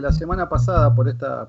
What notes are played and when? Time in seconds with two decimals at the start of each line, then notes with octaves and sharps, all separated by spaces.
0.09 D#3
0.32 C#3
0.54 B2
0.77 A#2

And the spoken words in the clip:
la semana pasada por esta